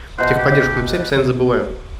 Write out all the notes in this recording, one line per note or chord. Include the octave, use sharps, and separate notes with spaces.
B2 C5 E5 F#5
G4